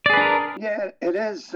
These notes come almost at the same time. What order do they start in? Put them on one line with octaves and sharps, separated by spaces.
D5 G#4 B4 D4 A#4